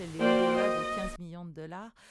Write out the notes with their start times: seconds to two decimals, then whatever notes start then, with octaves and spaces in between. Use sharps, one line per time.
0.20 A#3 F#4 C5 D5 G5 C6
0.57 D#5